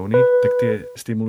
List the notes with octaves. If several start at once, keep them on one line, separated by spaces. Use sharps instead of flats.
B4